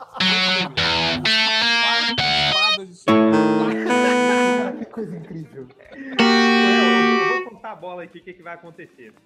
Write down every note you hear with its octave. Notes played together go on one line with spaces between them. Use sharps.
F#3
E2
A3
A#3
D2 F#5
D#5
A3 E4 C#5
D#3
B3
A#3 F#4 G4